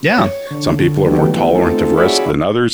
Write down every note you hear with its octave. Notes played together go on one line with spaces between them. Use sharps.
C#5
D3
D#3 E3 F#3 A3 B3 G4
B3 E4
A3 C4 D#4 F4 A4
F#4 G#4 C#5 D5 E5 B5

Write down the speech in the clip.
Yeah. Some people are more tolerant of risk than others.